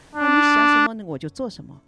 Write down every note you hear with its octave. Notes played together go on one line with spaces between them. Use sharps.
D4